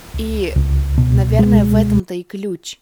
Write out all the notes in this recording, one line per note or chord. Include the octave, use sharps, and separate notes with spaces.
C#2
C#2
B2
G#3